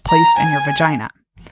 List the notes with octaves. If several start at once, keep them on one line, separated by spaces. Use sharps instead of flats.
A#5
G#5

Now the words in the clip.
placed in your vagina.